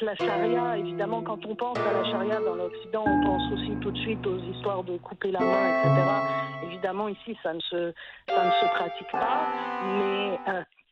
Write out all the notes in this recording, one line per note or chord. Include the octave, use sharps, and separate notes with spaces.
E3 F4
A#2 G#3 A3
A4
C#2 B2 F3 B3 D4
C4 A4 E5 C#6
C#3
G4 A4 F5
B3 C4 G4 F#5 G#5 A5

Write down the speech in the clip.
la charia, évidemment, quand on pense à la charia dans l'Occident, on pense aussi tout de suite aux histoires de couper la main, etc. Évidemment, ici, ça ne se ça ne se pratique pas, mais euh,